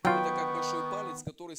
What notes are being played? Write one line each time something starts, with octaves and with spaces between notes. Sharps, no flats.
D#3 F#3 B3 F4 G5 C#6